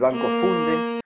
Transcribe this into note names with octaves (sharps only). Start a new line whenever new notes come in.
A#3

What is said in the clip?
banco funde,